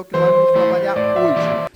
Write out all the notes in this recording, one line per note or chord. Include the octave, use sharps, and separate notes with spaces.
E3 C5
A3 E4
A2 D5
E5
E3 A#3 E4 G4 D5